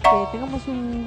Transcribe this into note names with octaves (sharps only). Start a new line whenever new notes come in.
D5 E5 F#5 A#5 C#6